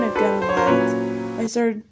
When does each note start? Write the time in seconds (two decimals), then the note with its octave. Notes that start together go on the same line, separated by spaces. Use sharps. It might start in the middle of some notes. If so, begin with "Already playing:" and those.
Already playing: F2 F#3 C5 D5
0.15 A4 B4
0.42 C5
0.49 C#5
0.57 A#4 C5
0.66 A#2 F#3 A#3 C#4 B4 C#5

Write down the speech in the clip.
not gonna lie. I started